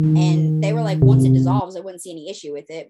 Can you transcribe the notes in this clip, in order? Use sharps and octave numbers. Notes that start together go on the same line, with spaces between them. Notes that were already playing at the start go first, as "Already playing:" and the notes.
Already playing: D#3
C3